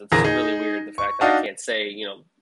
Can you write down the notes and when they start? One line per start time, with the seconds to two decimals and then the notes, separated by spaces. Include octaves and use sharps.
0.12 A#1 E2 D3 G#4 A#4 A#6
0.24 D#4 G#4
0.98 C#6
1.21 D4 D#4 F#4 D#5 F5 F#5